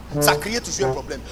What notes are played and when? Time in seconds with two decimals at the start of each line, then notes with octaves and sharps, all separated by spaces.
0.15 D3
0.81 C3